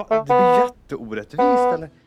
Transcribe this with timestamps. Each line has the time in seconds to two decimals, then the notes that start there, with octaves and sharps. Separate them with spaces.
0.11 A3
0.30 B3
1.39 B3